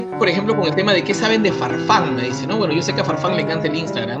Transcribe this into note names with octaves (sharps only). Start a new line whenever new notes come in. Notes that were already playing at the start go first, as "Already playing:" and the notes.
Already playing: F#3
D3
D3
D3
E3
C3
E3
E3
C3
E3
C3
C3
C#3
E3
C#3
C#3
D#3
G#3
G#3
E4
G3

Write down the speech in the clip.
por ejemplo, con el tema de qué saben de Farfán, me dice, ¿no? Bueno, yo sé que a Farfán le encanta el Instagram,